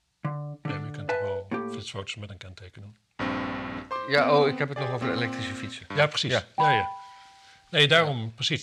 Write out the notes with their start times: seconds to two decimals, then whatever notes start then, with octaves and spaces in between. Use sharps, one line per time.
0.25 D3
0.65 D3 D4
1.09 B4 E5 G#5 A5
1.51 A2 A#3 G4
3.19 A#1 G2 C4
3.91 C5 C6 D6
4.18 B3 C4
4.76 G4 G#4 D5
5.01 A#2 C4
5.90 G2
6.58 G5 B5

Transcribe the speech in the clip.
Ja, maar je kunt toch wel flitsfoto's met een kenteken doen. Ja, oh, ik heb het nog over elektrische fietsen. Ja, precies. Ja. Ja, ja. Nee, daarom precies.